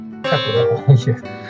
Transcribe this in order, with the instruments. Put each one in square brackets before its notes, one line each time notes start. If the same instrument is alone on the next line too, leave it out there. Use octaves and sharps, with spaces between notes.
[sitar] C4 C#5
[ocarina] A#4